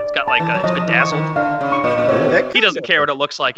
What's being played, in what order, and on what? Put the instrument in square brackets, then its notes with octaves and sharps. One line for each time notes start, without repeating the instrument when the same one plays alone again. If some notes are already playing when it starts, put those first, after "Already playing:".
Already playing: [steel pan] D5
A5
[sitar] E3
F#3
[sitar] F3 [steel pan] D#5
[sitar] E3
[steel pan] C#6
[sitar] D#3
[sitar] D3 [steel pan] F5
[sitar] C#3
[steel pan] C#6
[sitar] A#2
A#2
[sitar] B2 [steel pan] C#5